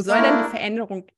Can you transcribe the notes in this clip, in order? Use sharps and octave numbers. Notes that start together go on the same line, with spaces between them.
A3 A#3 D4 E4 A#4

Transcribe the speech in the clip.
soll dann die Veränderung